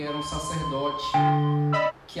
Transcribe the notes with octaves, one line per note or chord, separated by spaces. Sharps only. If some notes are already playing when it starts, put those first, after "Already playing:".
C6
D3 G5
D5 D#5 B5 E6